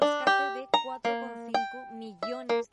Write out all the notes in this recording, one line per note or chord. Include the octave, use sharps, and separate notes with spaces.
D4
G4
A#5
A#3
G5
E5
A#3